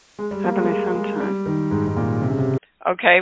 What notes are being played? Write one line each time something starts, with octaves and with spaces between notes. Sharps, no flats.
G#3
G3
A#3
G#3
A#3
G#3
G#3
G3
D#3
G#2
G#2
A#2
C3
C#3
C3